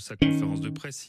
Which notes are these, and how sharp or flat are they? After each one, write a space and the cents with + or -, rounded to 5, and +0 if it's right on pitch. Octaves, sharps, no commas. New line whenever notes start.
D#3 +0 C#4 +0